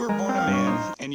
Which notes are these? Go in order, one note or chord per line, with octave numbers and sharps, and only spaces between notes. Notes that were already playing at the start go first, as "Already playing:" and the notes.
Already playing: G#4
G#3 A#4 A#5
C4
F5 F6
G2
C#5 C#6
D#4 C5 C6